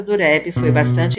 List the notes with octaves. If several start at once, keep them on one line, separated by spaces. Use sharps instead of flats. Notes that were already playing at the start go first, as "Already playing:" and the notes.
B2